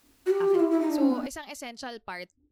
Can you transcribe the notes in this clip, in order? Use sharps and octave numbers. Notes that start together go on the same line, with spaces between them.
F#4
G4
F4
E4
E4
D#4
D4
C#4
B3